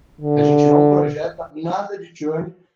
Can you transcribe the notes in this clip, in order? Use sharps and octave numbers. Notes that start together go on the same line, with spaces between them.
D3